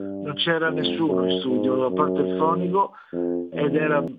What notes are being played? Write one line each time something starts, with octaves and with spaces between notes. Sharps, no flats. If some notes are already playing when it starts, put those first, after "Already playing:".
Already playing: G2
F2
F#2
G#2
F#2
F2
E2